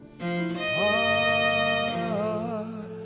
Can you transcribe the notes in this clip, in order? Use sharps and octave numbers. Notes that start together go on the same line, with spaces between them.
F3
D#5
F3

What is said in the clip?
I